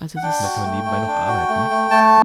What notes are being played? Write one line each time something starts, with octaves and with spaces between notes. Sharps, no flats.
F#5
D4 G5
F#4
A3
A3
D4
F#4
A3
A3
A3 A5